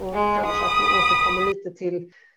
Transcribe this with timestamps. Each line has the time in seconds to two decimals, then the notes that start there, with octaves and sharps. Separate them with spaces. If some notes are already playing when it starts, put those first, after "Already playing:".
0.13 G#3
0.46 B5 D#6